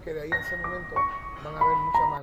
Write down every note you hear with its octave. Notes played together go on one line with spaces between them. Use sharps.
A#6
D6
C#6
B5
A#5